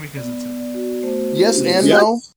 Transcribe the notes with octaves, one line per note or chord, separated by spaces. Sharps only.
B3 D5
B3
D5
F#4
A3 C5
E4 F#4
G4
C4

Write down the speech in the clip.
Because it's a. Yes and Yes. no.